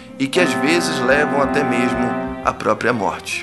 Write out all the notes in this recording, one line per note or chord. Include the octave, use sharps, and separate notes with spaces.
C3 F#3 B3 C4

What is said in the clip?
e que às vezes levam até mesmo a própria morte.